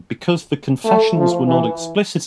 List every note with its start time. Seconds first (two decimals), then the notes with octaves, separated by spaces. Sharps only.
0.84 A3
1.16 F3
1.47 E3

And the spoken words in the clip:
because the confessions were not explicit